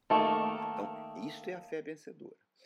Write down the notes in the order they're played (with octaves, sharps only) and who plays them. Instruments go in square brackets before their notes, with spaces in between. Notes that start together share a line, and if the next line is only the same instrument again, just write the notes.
[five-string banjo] D#3 A3 A#3